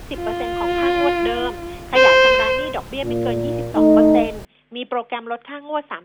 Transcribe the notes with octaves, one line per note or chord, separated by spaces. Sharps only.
F4
C5
A#2
A3 D#4